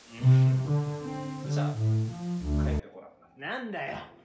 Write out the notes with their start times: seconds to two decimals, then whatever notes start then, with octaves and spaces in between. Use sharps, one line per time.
0.22 C3
0.68 D3
1.03 C4
1.48 D3
1.78 A2
2.11 F3
2.44 D2